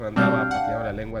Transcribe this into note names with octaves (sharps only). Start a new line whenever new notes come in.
B2 G3 C4 D4 F5 G5
F#5